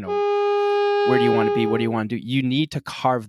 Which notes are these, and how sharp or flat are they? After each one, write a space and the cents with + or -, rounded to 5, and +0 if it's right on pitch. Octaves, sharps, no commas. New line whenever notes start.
G#4 -30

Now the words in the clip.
know, where do you want to be? What do you want to do? You need to carve